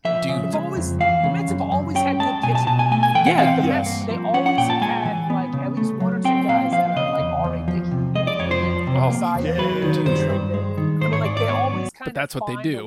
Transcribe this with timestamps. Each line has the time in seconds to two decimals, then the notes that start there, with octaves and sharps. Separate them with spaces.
0.05 F3 E5
0.29 C#3
0.53 G#3
0.76 F2
1.00 E3 F5
1.24 C#3
1.48 F#2
1.72 F#2
1.95 C#4 G5
2.20 G#3 A5
2.43 B2 G#5
2.55 A5
2.67 B2 A5
2.79 G#5
2.91 A3 G#5
3.03 G#5
3.15 E3 G5
3.27 F#5
3.38 C4 F5
3.63 G2
3.86 A#3
4.10 F3
4.34 C#4 F#5
4.46 F#5
4.58 A#2 G5
4.70 A5
4.82 G#3 G#5
5.05 E3
5.30 B3
5.53 C#3
5.77 A3
6.00 F#3
6.24 C4 G5
6.48 A#2 F5
6.72 F3 F5
6.96 C#3 D#5
7.20 E2
7.44 E2
7.68 F3
7.91 C3
8.15 G#3 D#5
8.27 D5
8.39 F2 C#5
8.51 C5
8.63 F3
8.87 C3
9.11 A#3
9.35 E2
9.58 F#3 B4
9.82 D#3
10.06 G2 C5
10.30 G2
10.54 G#3
10.78 D#3
11.01 G#2 C5
11.13 C#5
11.25 G#2 D5
11.37 D5
11.49 B3 C#5
11.73 F#3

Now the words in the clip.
dudes. They've always the Mets have always had good pitching though. Yeah, Like the Yes. Mets, they always have had like at least one or two guys that are like R.A. Dickey when he won Oh, the Cy Young that yeah, year dude. They traded him. I mean, like they always kind of that's what they do.